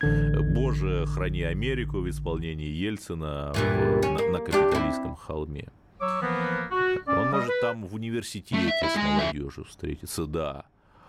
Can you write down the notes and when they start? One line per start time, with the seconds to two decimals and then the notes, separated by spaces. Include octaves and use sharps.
0.01 A1 D3 G#6
3.54 G2 A#2 E3
4.03 C#4
4.18 A#3
4.51 E2 D4 G4
4.72 C4 E4
6.01 F#3 C#5 C#6 D6 E6
6.22 E3 F3 A#3 B3
6.71 F#4
7.07 C#4 D5
7.32 G3 D#5
7.48 B4
8.54 A3
8.68 E5
8.83 E4
8.96 G#3 G#5
9.19 F2 E5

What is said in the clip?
«Боже, храни Америку» в исполнении Ельцина в, на, на капиталистском холме. Он может там в университете с молодежью встретиться, да.